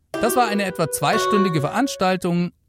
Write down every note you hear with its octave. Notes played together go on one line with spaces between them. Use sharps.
E4 G4
F#4
A#4
B4
B4
B4
F#4 C#5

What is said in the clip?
Das war eine etwa zweistündige Veranstaltung.